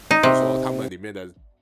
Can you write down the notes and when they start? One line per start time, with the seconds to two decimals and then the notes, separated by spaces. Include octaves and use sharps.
0.11 D#4
0.23 C3